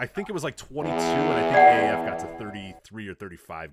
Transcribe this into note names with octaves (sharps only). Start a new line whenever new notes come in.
E2
D5 F#5